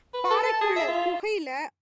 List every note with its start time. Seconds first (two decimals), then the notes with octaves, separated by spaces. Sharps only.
0.14 B4
0.31 A4
0.46 A5
0.61 G#4
0.76 E5
0.88 F4